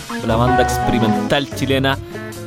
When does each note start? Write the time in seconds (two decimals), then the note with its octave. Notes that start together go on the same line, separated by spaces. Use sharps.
0.10 A#3
0.29 B2
0.47 B3 F#4
0.65 B2
0.83 G#3
1.01 B3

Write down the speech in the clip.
de la banda experimental chilena